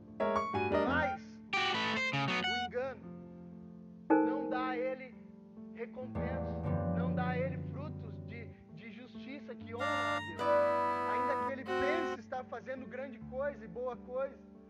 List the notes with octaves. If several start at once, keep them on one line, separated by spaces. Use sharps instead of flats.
G#3 A#4 C#5 E5
C#6
G2 F#4 G#5 D#7
G3 D4 A#4 D#5
F2 F6
G5
F#4 G4
A3 B4
C5
C#3
F#3 B3
F#5
D#4 A4 A#4 C5 G#5
E2 G3 G#3 A#3
F#2 D3 F3 G3 B3
D4 F5 A#5
B3 E4 B4 D5
C4 F#4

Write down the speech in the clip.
Mas o engano não dá a ele recompensa, não dá a ele frutos de, de justiça que honram a Deus. Ainda que ele pense estar fazendo grande coisa e boa coisa,